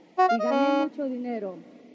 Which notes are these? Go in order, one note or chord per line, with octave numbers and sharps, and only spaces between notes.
F#4
F5
D#5
C#4